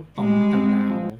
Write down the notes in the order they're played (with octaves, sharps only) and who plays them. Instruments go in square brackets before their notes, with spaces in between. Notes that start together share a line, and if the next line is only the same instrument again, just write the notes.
[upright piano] G3 [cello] G#3
[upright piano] C4
F3